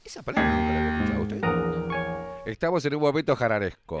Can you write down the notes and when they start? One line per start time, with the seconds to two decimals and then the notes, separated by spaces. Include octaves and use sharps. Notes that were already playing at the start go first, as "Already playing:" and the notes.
0.37 D#2 G#6 B6 C7
1.00 G#2
1.43 A#1 E2 A#4 F#5 A#5 D#6
1.90 C#5 G#5 C#6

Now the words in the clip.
Esa palabra nunca la había escuchado. ¿Usted? No. Estamos en un momento jararesco.